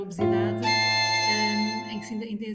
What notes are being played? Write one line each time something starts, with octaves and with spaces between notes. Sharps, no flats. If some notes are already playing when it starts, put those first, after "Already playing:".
A2 F4
A5 C7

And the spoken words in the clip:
obesidade, um, em que se, ainda